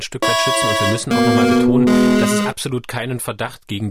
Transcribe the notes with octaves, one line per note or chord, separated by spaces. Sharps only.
E4 C#5
B2 A#3
G#3